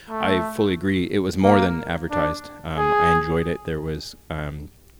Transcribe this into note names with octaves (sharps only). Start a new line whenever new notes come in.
A3
A#3
D4
G#4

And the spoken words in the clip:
I fully agree. It was more than advertised. Um, I enjoyed it. There was um,